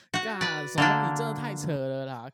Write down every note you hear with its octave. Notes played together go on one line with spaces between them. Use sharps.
F#4 F#5
B4 D5
D3 A#3 D4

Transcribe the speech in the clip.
干，手中你真的太扯了啦！